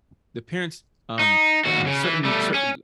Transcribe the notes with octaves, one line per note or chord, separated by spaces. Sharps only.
D#4
D#2 F#4
C#3
E3
G3 A3
C#4